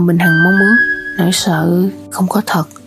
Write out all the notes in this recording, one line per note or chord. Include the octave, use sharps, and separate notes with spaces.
G6
G6
G#6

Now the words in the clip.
mình hằng mong ước. Nỗi sợ không có thật,